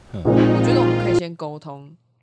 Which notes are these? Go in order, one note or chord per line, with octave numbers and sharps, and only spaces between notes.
A#1 A#2 G#3 C4 D#4
F4